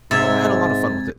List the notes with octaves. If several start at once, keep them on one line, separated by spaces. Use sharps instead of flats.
G#2 C3 E5 G#6 A6